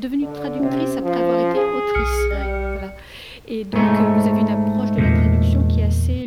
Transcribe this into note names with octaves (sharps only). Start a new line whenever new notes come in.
D3
C3 C#4
F3
G#4
B1 F6 C#7
G3
G#2 A3
E2 A#2